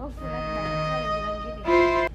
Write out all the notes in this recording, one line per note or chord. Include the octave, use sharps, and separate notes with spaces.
D#3 D#5
E4 F4 C5